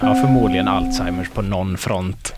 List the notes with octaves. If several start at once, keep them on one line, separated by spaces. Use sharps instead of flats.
C4 F#5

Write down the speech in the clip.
Ja, förmodligen Alzheimers på någon front.